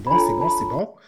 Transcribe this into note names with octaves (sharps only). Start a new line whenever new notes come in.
B5
D4 F4 A4 C#5 G#5 A#5
A5 B5